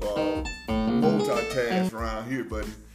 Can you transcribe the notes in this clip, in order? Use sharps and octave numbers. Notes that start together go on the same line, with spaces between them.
D#3
A5
A2
A#1
C#2
G#4
A4
D#5
F#3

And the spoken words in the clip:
we uh, multitask around here, buddy.